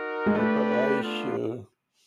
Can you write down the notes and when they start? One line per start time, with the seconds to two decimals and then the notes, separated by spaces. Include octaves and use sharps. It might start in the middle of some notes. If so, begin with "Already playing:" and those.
Already playing: D#4 F#4 A#4
0.26 G#3
0.35 A3 D4 G4 B4
1.03 B3 D4 F4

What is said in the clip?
äh, Bereich äh,